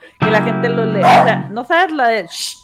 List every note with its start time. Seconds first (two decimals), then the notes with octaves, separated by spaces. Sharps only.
0.22 C#3 F#3 A#3 E4 G4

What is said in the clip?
que la gente lo lee. O sea, no sabes la de,